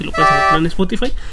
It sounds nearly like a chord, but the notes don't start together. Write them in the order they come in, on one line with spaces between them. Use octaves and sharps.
E5 D5 G4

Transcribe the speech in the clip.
y lo puedes encontrar en Spotify,